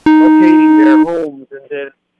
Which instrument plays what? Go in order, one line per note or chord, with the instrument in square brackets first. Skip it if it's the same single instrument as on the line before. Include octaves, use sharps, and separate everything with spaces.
[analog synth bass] D#4